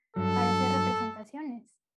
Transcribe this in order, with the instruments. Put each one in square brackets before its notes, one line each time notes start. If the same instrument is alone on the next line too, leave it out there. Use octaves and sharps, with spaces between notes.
[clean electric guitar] G2 F#3 [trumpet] A4